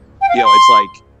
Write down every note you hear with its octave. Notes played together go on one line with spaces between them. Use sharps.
G5
F5
G5
C6